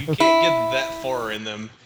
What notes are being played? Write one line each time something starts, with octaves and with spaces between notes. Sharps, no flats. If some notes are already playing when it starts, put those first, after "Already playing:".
E4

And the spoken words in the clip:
you can't get that far in them.